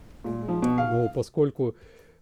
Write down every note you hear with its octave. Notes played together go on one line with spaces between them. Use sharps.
A#2
F3
B2
F5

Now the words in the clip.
Угу. Но поскольку